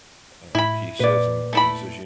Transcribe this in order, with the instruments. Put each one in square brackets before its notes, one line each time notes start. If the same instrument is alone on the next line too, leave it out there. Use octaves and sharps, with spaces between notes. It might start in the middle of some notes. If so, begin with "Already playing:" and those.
[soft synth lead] A2 [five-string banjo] E4 B5
[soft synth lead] A#2 [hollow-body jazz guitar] B4 D5
[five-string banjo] A3 E4 B5